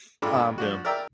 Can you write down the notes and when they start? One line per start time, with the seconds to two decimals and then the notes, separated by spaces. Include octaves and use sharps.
0.22 A1 G2 D4 F4 A4 D6
0.58 F3 D4 F#4
0.85 A#4 D5 E5 G5 A#5 E6